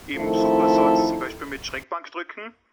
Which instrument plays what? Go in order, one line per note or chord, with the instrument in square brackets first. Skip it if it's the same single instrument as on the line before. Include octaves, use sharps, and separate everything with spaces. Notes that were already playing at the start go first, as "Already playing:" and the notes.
[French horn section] D#3 F3 A3 C4 E4 A4